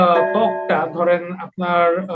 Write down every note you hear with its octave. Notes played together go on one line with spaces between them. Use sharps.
F#4 D5 E5 A5